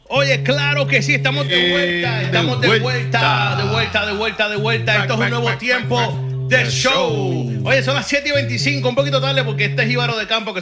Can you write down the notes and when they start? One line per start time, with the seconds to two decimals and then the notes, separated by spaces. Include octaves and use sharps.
0.16 C#3
2.05 C3
4.57 C#3
4.67 C3
4.77 A#2
4.87 C3
5.83 C3
6.08 C#3
6.14 C3
7.09 C3
8.35 A#2
8.60 C#3
8.66 C3
8.98 C#3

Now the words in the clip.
Oye, claro que sí, estamos de Eh, vuelta, de estamos de vuelta, de vuelta, de vuelta, de vuelta. Esto es un nuevo tiempo de The show. show. Oye, son las 7 y 25, un poquito tarde porque este jíbaro de campo que